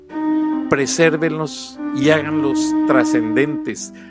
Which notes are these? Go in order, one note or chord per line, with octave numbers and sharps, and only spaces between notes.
D#4
C4
D4
D#4